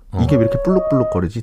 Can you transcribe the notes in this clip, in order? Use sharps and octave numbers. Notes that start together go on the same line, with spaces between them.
C#5
D#5